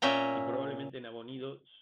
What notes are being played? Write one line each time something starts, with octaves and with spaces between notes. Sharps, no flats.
A#2 C#4 E5 G5 A#5